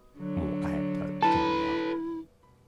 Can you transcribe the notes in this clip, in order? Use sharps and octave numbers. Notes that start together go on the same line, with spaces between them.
D3 F#3
E4 A4 B4 A5